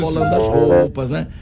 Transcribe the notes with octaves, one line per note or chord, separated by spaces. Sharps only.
F5
A2
A#2
F2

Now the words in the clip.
bolando as roupas, né?